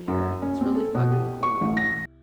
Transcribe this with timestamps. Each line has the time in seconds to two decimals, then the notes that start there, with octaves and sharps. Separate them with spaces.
0.08 F#2
0.42 C#4
0.61 C4
0.75 A4
0.95 B2
1.11 G4
1.43 C#6
1.61 A1
1.77 A#6